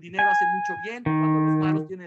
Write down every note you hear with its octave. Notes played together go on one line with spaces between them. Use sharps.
G#5
D#3